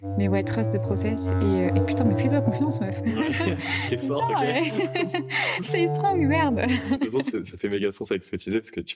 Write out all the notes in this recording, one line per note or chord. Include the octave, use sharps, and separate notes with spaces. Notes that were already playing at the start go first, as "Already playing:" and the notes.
G2
A2
F#2
F#2
G2
F#2
G2
A2
B2
A2
G2
F#2
G2
F#2
G2
B2
C3
D3
G2
F#2